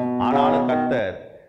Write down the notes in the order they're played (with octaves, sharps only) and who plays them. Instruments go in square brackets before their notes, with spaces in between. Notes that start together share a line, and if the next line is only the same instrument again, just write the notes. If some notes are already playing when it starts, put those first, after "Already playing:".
Already playing: [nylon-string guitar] B2
[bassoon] C#3
D#3